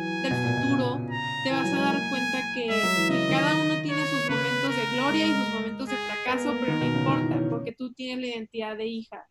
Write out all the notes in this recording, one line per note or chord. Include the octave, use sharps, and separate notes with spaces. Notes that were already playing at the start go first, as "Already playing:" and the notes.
Already playing: E3 F#3 G#5
B2
A#2
B2
C#3
A#5
E3 G#5
F#3
G#3
A#3
G#3 E5
F#3
E3
C#3 D#5
D#3
C#5
C#3 B4
A#4
G#3
G#3
G#3
G#4
B3 A#4
A#3
D#3
B2
C#3
D#3
E3
C#4